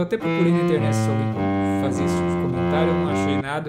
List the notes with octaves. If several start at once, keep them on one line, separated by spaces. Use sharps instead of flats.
E3
F3
A2
G2
F2
F2
G2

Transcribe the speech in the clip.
até procurei na internet se alguém fazia esse tipo de comentário, eu não achei nada.